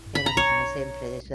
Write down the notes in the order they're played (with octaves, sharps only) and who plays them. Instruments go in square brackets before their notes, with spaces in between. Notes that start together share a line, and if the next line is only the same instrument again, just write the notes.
[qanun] B5
A#5
C#5